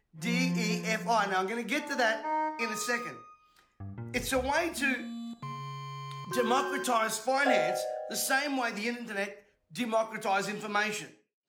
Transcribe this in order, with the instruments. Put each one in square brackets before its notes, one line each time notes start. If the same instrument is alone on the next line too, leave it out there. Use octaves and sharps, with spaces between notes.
[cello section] F3
[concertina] D4
D#4
D#6
[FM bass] G2
A#2
F#1
C#2
[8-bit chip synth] A#3
C#3 C6
F#4 C6 G6
[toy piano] B4 C5 D5 D#5 F#5 G5